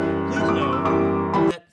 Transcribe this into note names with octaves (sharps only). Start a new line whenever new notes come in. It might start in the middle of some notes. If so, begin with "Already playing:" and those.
Already playing: F#2 E3 G3 F#6
F#2 E3 G3 F#6
D6
C#6
E6
F#2 E3 G3 D6
E3 G3 B5